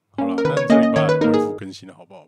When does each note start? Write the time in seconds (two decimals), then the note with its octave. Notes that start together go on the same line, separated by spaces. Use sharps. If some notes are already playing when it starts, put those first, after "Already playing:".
0.18 A#3 C#4
0.38 A#4
0.45 D#3 B4
0.57 C#5
0.70 A#3 C#4 D#5
0.83 D#5
0.96 D#3 C#5
1.09 B4
1.21 D#4 A#4
1.24 A#3
1.34 G#4